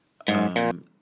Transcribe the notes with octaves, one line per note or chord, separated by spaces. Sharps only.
G#2
A#2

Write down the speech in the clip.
um,